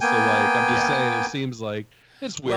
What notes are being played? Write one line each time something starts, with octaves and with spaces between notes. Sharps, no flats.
A#3 B3 G5 G#5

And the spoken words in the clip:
So like, I'm just Yeah. saying, it seems like it's weird.